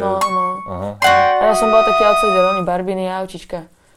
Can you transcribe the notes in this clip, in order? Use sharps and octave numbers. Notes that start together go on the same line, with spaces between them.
C#6
F#4 D5 F#5 G5 C6
E5 D#6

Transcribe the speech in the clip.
No, no. Aha, aha. A ja som bola taký outsider, oni barbiny a autička.